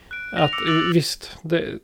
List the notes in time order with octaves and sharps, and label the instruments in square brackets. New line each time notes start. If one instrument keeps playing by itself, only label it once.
[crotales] F#6 D7
A#6 F7
D6 E6 A#6 C#7
D6 E6 F#6 A6 D7 F#7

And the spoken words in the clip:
att visst, det,